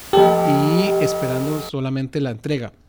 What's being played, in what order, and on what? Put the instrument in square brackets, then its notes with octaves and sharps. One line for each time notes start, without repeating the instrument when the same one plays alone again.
[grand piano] F1 A4 [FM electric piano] G4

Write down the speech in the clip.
y esperando solamente la entrega.